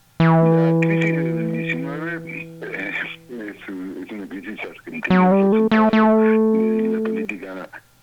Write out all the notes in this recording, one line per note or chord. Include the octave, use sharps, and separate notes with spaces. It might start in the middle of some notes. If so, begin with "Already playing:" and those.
E3
F#3
F#3
G3
A3
A3
A3